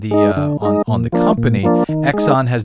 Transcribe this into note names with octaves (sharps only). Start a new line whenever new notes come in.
G#3 D#4
D3
G#3 D#4
A#2
F3 A#3 D4
A#2
F3 A#3 D4
D#3
G#3 D#4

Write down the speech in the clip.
the uh, on on the company. Exxon has